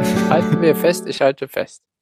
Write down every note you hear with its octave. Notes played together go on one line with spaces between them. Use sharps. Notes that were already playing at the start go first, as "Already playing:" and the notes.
Already playing: F#3 A3 D4
G4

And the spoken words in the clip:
Halten wir fest, ich halte fest.